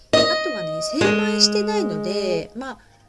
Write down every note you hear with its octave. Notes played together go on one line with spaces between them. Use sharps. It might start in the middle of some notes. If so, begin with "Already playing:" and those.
D#5
G#3